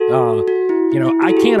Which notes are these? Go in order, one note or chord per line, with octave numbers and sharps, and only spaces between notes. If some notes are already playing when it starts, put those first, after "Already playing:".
Already playing: F#4 A4
F#4
E4
E4
E4
F#4
A4
G4